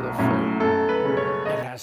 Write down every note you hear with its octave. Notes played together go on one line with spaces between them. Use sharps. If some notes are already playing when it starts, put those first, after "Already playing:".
Already playing: B1 A2 F#3
A2 F#3 C#4
F#2 A4
B4
C#3 G#3 C#4
C#5
D#5